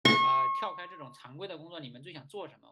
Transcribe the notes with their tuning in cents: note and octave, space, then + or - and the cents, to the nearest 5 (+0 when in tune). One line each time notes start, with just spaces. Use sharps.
C#6 -35